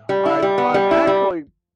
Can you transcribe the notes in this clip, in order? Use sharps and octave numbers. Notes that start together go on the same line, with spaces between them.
G3
E4
G3
B3
G3
E4
G3